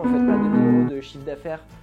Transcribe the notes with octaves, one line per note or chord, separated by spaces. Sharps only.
B3
G#3
B2